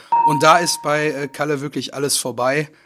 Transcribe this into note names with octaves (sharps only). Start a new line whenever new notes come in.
A#5